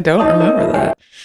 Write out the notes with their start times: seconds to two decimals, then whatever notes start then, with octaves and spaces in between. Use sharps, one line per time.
0.19 D#4 F#4 C#5 D#5 A5 D#6
0.40 A#4 D#5
0.58 F4 G4 E5
0.74 G4 C#5 G5 G#5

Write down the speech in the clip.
don't remember that.